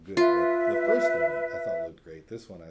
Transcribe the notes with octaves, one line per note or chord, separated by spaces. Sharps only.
F4 B4 E5